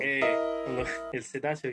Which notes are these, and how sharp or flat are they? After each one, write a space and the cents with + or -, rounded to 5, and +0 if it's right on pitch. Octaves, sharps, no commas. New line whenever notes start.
E4 +0 A#4 +0 D#5 +0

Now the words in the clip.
Eh, cuando- el cetáceo.